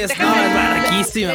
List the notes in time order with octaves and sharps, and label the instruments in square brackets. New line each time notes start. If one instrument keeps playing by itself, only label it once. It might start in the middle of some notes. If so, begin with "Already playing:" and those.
[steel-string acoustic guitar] D#3 G5 A5 [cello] A3 C#4 [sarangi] A#3 [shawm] E4